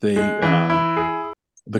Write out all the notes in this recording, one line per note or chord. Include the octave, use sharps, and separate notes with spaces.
G#3
E3
E4
G#4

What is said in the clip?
the um the